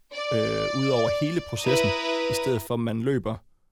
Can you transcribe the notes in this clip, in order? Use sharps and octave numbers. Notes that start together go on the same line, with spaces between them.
D5
E4 B4 A#5 D#6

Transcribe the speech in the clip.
øh, ud over hele processen, i stedet for at man løber